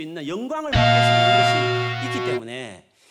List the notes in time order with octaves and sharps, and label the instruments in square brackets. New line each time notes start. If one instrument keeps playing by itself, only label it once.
[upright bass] A#2 [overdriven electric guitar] F#4 D#5 [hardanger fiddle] F5